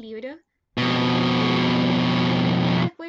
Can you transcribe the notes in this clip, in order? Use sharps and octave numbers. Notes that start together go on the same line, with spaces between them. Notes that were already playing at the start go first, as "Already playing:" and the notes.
F2 B2